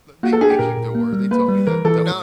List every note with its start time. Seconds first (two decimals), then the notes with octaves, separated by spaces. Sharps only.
0.23 A#3 F#4
0.33 A4
0.41 D4 G#4
0.50 G4
0.59 A#2 A#4
0.78 A#2
0.95 A#3
1.13 G3
1.31 A#3 B4
1.48 G3
1.67 E3 A#4
1.85 E3 A4